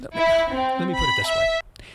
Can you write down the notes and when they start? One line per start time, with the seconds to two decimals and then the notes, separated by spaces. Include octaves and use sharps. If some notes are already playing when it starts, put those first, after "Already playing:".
0.17 E4
0.53 C4
0.96 B5
1.26 E5